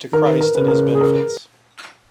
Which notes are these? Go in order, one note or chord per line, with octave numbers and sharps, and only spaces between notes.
D#3 A#4
B4
A#4
C#3 B4
A#4
G#4
A#4